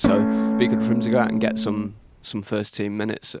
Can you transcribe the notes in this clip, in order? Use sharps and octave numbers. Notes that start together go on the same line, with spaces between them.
A3 B3 C#4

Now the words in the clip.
So be good for him to go out and get some some first team minutes